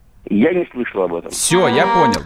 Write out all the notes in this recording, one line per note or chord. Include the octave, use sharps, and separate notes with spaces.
A#3
B3
G3
A#3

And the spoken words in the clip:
Я не слышал об этом. Все, я понял.